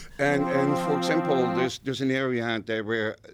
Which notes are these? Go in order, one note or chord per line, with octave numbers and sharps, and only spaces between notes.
F3 C4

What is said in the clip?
and and for example, there's there's an area there where